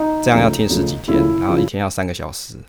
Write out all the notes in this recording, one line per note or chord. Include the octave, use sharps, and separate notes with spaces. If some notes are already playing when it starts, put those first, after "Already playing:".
Already playing: D#4
D2 C#3 F3
D2 C#3 F3
D2 C#3 F3 E4
C#3 F3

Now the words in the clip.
这样要听十几天，然后一天要三个小时。